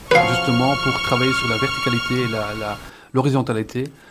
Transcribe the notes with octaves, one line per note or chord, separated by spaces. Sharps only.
F3 F#3 C#4 B4 F5 C#6 F6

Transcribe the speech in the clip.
justement pour travailler sur la verticalité et l'horizontalité